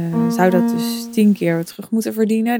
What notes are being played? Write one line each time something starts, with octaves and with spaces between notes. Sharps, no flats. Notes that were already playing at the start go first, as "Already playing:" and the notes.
A#3
A#3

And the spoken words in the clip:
zou dat dus 10 keer terug moeten verdienen.